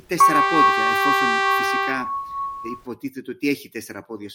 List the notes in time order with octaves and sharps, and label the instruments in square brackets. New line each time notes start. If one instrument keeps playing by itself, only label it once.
[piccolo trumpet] G4 [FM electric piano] C#6